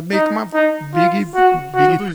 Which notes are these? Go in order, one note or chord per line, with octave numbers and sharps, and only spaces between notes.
D#4
D#4
F4
F#4
F#4